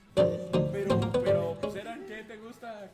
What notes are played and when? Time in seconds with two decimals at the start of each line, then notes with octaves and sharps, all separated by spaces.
0.17 F#2 C#3 F3 D4 D5
0.54 D2 D3 F3 A#3 D#4
0.90 A1 A2 F3 A#3 C4 C5
1.02 A#3 A#4
1.14 B3 B4
1.26 G2 D3 G3
1.63 G#3 C#4